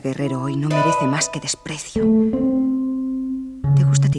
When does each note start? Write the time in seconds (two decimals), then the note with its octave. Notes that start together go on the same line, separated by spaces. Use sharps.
0.18 E4
0.70 D4 B4 D#5 E5
1.96 A3
2.33 C4
3.64 C#3